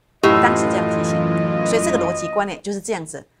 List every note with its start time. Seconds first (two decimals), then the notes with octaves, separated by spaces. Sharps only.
0.23 F#2 A2 E3 F4 G4 D#5